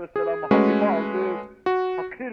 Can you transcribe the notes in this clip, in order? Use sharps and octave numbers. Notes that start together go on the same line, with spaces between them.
G#4
G#3 A3 C#4 F#4 B4 G#5
F#4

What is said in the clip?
Vesselam'ı hafife aldı, hakir